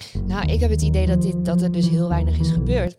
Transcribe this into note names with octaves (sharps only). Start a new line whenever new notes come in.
F#1
D#2
D#2
F3
F3
E3
D#2
E3
B1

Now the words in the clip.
Nou, ik heb het idee dat, dit, dat er dus heel weinig is gebeurd.